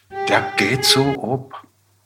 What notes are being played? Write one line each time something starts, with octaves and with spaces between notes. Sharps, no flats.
G4
G#4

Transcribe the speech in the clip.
der geht so ab.